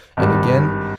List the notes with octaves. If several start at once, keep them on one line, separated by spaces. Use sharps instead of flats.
G#1 G2 G3